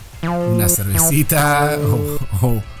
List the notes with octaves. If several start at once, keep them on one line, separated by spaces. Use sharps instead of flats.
E3
F3
E3
D3